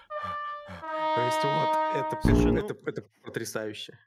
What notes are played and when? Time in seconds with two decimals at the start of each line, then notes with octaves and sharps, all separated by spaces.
0.11 D5
0.84 D#4
2.25 A#1